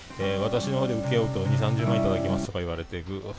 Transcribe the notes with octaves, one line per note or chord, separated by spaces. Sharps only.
C4
G3 C#4
G3
C3
C3
E4
G3 C#4
G3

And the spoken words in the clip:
えー、私の方で請け負うと2、30万いただきますとか言われてぐ